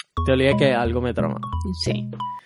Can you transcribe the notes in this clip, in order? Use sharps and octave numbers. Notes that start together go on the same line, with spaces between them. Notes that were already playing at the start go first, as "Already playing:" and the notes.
E2 C#6
B2 G#3 B5
E2
B2 G#3
C#6
E2 B5
B2 G#3
B5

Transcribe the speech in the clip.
Te olía que algo me tramaba. Sí.